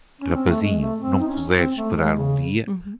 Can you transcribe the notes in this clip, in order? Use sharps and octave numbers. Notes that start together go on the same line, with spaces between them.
C#4
C4
A3
G#3
A3
C4
D#4
C#4
C4
A3
G#3
C#3